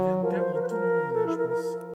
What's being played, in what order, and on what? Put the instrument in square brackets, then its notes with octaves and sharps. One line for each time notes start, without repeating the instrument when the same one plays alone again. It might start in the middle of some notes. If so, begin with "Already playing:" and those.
Already playing: [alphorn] F#3
[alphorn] F3 [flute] A#4
[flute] B4
C5
A#4
B4
A#4
[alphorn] F3 [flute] A4
[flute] E4
A#4
A#4